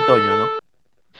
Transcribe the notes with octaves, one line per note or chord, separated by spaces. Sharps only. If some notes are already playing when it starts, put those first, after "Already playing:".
Already playing: A4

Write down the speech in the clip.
Toño, ¿no?